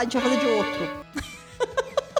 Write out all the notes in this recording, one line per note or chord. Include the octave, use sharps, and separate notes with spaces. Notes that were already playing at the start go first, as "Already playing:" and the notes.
D4 C#5 D5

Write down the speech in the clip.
a gente vai fazer de outro.